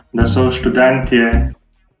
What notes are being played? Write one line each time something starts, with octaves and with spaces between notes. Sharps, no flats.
G2 F3
D2
F#3
E3 A3
C2